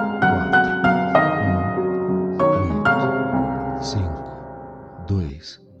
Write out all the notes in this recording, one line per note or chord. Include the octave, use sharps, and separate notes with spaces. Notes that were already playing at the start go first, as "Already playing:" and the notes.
Already playing: G#3 F5 F6
F#2 F#5 F#6
F#3 F#5 F#6
F#2 F5 F6
D#3 D#5 D#6
F#2
F#3
F#2
D#3 C#5 C#6
G#3
F5 F6
C3
C2